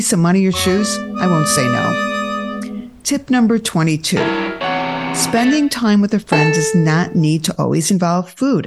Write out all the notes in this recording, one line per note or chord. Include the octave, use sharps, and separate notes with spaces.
F2 F#3 C#5 C#6
G#3 B3 D5
D5 D#6
G2 F#3 E4 A#4
E2 C3 C#5 F#5
A3
A4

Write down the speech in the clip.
some money or shoes, I won't say no. Tip number 22. Spending time with a friend does not need to always involve food.